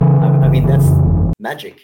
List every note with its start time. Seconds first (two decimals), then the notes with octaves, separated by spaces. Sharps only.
0.01 C#3 E3
0.21 C#3
0.43 G1
0.64 C#3 E3
0.85 F2
1.05 G1